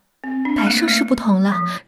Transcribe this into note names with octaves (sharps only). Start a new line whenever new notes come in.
C4
D4
A3
A#3
A3
F3